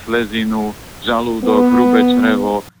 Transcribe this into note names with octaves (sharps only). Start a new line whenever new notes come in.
B3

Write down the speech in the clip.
slezinu, žalúdok, hrubé črevo,